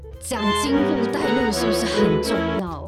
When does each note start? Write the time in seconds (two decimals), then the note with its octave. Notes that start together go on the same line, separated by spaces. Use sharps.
0.38 G#3 A5 C6
0.72 G3 B3 C#4 A#4
1.21 D3 B3 G#4 F#5 A#5
1.54 E3 F3 B3 E4 C#5
1.93 E3 G#3 F#4 A4 B4
2.22 A3 C#4 E4 A4 A#4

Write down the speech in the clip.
奖金入袋率是不是很重要？